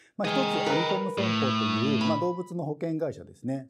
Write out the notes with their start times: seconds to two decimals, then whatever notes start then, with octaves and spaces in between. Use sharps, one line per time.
0.25 G#3 D#5 G5
0.66 A#4 B4
1.18 A2
2.01 B5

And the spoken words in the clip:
まあ一つアニコム損保という、まあ動物の保険会社ですね。